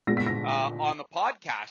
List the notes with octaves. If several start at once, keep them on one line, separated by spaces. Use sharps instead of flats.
A#2 G#3 B3 A#6
B6
A#6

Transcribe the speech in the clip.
uh, on the podcast.